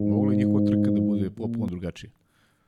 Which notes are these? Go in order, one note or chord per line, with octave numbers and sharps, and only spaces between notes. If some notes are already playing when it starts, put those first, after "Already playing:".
Already playing: G#2
A#2